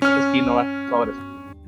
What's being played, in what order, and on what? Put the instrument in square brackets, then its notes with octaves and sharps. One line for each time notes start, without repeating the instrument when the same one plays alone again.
[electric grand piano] C#4 F6